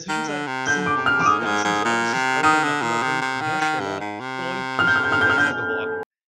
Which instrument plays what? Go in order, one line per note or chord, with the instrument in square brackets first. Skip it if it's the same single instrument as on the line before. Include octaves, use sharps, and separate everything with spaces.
[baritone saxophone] D#3
D3
C3
[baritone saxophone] D3 [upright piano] G6
[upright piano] D6
[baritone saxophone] C3
[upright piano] F6
D6
[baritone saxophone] G#2 [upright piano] D#6
[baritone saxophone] A#2
G#2
G#2
A#2
C3
[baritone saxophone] D#3 [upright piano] D#6
[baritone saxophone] D3
A#2
C3
C3
D#3
D#3
G2
G#2
C3
[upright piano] F6
G6
F6
G6
F6
G6
F6
[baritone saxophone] D3 [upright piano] G6